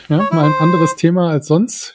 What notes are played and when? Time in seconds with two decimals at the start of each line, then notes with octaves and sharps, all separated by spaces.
0.19 C#5
0.31 E4
0.43 C5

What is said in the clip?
Ja, mal ein anderes Thema als sonst.